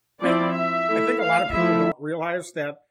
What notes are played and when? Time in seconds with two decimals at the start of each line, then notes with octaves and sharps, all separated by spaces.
0.21 F3 C4 E4 D5
0.54 E5
0.87 A3 E4
1.20 F5
1.52 F3 A3 E4 E5